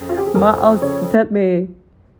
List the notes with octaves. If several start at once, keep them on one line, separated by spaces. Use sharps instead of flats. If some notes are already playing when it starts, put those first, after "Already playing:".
Already playing: F2 C#3
F4
G4
G#4
F2 A#4
C#3 C#5